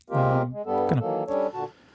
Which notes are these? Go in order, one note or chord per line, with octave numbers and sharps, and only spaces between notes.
G#3 A#3 C4 F4 G4 A#4
G#3
G2 G3 B3 A4
D#3 E3 F#3 A#3 A4
G3 C#4 D4 A4 C#5
A#2 D3 F#4 A5